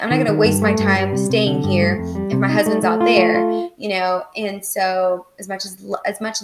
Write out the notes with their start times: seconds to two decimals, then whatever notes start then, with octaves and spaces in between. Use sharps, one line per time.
0.11 D#3
0.28 D#3
0.44 G2
0.62 A3
0.79 G2
0.96 G3
1.12 C3
1.30 C3
1.47 D3
1.64 G2
1.81 A3
1.98 F2
2.15 G3
2.32 C3
2.49 D#4
2.66 A3
2.83 A3
3.01 F4
3.17 A3
3.34 F4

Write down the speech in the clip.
I'm not going to waste my time staying here if my husband's out there, you know. And so, as much as as much